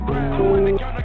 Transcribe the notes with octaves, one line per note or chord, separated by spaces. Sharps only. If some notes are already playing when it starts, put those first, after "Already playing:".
Already playing: D2
C#3
G3